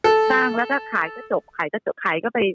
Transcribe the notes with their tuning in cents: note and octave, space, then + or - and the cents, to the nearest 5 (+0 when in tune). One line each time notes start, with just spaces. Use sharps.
A4 -10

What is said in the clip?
สร้างแล้วก็ขายก็จบขายก็จบขายก็ไป